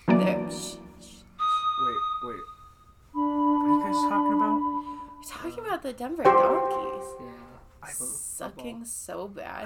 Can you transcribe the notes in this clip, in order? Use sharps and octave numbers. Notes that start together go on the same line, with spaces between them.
E3 F#3 A#3 D4 D5
D#6
D4 B5
G4 C5 G5